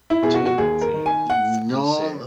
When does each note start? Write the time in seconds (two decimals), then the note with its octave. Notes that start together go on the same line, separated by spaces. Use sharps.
0.10 E4
0.22 B2 G#4
0.34 F#4
0.46 F#4
0.58 D#2 G#4
0.81 A#4
0.94 D#3
1.06 G#5
1.30 F#5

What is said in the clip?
¿Sí? Sí. No,